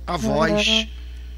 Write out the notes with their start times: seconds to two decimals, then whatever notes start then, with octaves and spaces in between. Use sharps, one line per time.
0.20 A3
0.28 G#3
0.38 A3
0.47 G#3
0.65 A3